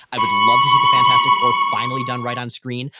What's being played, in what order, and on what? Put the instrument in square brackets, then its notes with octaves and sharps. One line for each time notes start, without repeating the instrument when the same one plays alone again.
[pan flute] B5 [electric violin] C#6